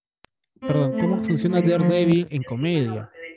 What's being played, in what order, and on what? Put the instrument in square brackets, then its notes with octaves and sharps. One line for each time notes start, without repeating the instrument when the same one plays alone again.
[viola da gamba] C4
A3
F3
F3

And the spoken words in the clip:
Perdón, cómo funciona Daredevil en comedia.